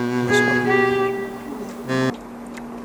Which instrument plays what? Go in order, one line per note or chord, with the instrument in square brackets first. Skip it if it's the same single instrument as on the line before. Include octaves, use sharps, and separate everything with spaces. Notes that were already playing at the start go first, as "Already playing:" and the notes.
Already playing: [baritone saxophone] B2
[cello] G#4
G4
[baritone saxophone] C3